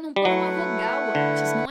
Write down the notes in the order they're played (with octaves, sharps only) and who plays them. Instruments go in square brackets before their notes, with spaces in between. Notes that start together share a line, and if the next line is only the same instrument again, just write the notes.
[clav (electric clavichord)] G3
[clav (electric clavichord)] F#3 [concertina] A3 E4 B4 F#5
[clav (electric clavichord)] D3